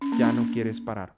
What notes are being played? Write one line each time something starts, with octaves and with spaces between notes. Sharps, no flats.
C#4
A#3
D4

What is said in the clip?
ya no quieres parar.